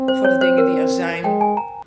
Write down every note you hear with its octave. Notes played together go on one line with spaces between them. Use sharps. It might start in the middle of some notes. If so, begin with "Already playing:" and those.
Already playing: C4
C5
C#5
C5
A#4
G#3 G5
G#5
A#5